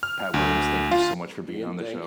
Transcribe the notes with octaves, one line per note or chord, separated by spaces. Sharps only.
F6
D2
F4